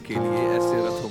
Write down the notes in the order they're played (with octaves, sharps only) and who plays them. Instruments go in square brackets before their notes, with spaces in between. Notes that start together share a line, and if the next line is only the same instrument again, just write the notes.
[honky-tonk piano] A#2 [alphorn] F3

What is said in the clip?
के लिए ऐसे रथों